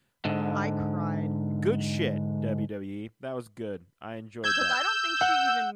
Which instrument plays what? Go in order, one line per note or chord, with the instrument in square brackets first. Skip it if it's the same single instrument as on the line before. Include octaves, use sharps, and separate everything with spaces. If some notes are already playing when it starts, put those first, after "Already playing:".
[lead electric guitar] G#2 D3
[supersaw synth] E6 G6 [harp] G#6
[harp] F#5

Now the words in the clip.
Uh, I cried good shit, WWE. That was good. I enjoyed that. because. I don't think she even